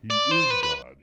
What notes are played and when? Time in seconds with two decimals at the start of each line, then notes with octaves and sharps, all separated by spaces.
0.10 D5
0.31 C5
0.50 B4
0.63 B4